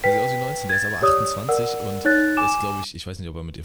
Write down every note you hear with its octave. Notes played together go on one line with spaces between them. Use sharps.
B4 G5 B6
G#6 A6
G4 C#5 D5 D#6 E6
A#4 D5 F#5 E6
D#4 C#5 F#6 A6
G#5 D6 E7